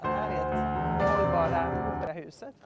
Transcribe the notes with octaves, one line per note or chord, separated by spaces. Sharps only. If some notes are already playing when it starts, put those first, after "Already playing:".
D2 C5
D2
D2
E1
C3 D5
C3
C3
D2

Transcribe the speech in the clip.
Att här är ett, mm. det hållbara operahuset,